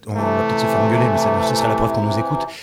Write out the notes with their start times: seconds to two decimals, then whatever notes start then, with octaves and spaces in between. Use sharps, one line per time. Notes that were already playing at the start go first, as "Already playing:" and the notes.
0.15 C3 E3 A3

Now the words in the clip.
va peut-être se faire engueuler mais ça, ce serait la preuve qu'on nous écoute.